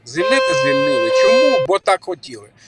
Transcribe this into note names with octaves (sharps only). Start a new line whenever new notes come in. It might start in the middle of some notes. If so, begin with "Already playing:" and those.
C5
C5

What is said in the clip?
Звільнити звільнили. Чому? Бо так хотіли.